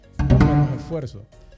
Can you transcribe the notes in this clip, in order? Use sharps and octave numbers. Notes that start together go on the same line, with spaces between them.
D3
B2
D3